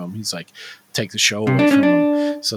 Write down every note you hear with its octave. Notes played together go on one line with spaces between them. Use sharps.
C3
D4
C#4
D4